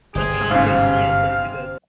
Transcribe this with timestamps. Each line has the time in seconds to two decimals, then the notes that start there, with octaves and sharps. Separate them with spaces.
0.15 G1 G4 G#4 C5
0.51 G#2 C#3 F5